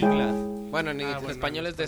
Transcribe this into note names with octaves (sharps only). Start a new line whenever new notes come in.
G#3 E4 G#4 C#5 G5